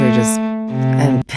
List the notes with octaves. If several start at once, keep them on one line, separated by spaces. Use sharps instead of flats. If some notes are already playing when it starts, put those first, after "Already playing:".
Already playing: A3
C3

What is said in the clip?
are just, and